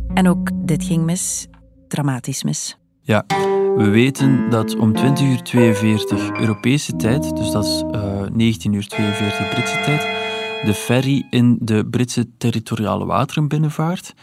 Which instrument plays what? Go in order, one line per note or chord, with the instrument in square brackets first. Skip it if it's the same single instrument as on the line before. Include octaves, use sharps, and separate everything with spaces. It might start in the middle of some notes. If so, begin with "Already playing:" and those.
[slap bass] F#3
[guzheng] G3
[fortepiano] A2 [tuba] A3
[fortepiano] F3
[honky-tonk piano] B4
G4
G#2
D7
[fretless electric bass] E2 [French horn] D#4
[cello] G2 F5 [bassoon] A3 [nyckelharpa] G#5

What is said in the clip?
En ook dit ging mis, dramatisch mis. Ja, we weten dat om 20.42 uur Europese tijd, dus dat is eh 19.42 uur Britse tijd, de ferry in de Britse territoriale wateren binnenvaart.